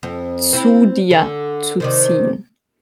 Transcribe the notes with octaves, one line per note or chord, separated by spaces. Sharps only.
F2
C4 E4
D3
C3 D#3 D4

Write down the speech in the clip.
zu dir zu ziehen.